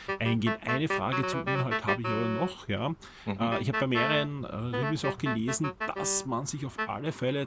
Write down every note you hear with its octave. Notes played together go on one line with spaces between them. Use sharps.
G3
G3
A3
A3
G3
F#3
F#3
E3
G3
F#3
A3
G3
F#3
G3
A3
A3
B3
A3
G3
A3
A3
F#3
A3
G3
A3